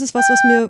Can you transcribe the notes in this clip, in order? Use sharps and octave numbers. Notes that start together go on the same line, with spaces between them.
G5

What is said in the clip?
ist was, was mir,